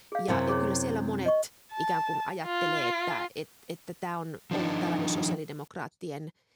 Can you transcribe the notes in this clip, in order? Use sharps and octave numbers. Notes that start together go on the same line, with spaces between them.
G#4 F5
F#2 C3 E4
G#4 C#5
D#5 C#6
A5
F4
F3 D4 D#4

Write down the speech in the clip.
Ja, ja kyllä siellä monet ikään kuin ajattelee, että, että, että tämä on ollut tällainen sosiaalidemokraattien